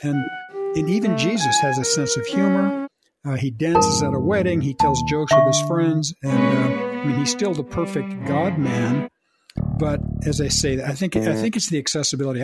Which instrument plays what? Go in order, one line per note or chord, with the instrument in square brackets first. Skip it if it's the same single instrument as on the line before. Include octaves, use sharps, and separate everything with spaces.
[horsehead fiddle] F#5
G4
A3
G#5
A#4
C#4
[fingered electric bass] F2 G#2 [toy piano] A#4 A5
[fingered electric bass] D#2 [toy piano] A5
[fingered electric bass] D3 [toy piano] E5 C#6
[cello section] A#2 G#3 C#4 B4 C#5
B3
G3
G2 C#3 E3 F3
G3 G#3 B3 E4
[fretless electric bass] D1
A2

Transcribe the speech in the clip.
And and even Jesus has a sense of humor. Uh, he dances at a wedding. He tells jokes with his friends, and uh, I mean, he's still the perfect God man. But as I say, I think I think it's the accessibility.